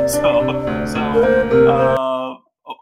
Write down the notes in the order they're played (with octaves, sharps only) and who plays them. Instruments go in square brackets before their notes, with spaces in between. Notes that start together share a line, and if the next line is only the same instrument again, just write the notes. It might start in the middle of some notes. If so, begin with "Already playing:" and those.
Already playing: [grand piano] F2 C3 A#3 [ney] D5
[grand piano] D4
C3
D2
D2
[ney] A#4
[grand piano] A#3 [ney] C5
[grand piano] C3 [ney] A#4
[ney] C5